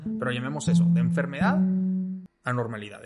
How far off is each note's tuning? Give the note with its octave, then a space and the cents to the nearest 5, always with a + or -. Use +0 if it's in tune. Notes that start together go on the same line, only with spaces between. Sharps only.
A3 -10
F3 -45
F#3 +20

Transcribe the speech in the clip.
pero llamemos eso, de enfermedad a normalidad.